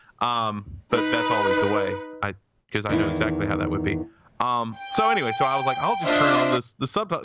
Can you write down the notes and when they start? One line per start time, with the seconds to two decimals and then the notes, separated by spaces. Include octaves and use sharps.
0.92 D#4 B4
2.89 E2 D#3 D#4 E4
4.76 G5
6.06 D4 F4 C5 D#5 E5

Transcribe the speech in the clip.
Um, but that's always the way. I because I know exactly how that would be. Um, so anyway, so I was like, I'll just turn on this the subtitle.